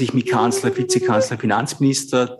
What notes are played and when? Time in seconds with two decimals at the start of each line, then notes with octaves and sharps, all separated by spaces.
0.26 F#4
0.38 F#4
0.51 G4
0.62 G4
0.76 F#4
0.88 F#4
1.00 F#4
1.13 C5